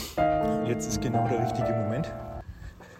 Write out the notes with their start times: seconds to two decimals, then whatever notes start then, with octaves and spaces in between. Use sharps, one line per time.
0.17 D#3 D#5 F5
0.41 A3
0.65 A3
0.90 G#2
1.14 A#2 F5 G5
1.26 F5 G5
1.37 A#2 E5 F#5
1.50 E5 F#5
1.61 D5 E5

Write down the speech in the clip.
Und jetzt ist genau der richtige Moment,